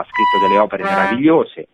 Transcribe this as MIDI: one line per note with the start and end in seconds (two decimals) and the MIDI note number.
0.14 0.60 83
0.82 1.12 55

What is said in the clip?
ha scritto delle opere meravigliose,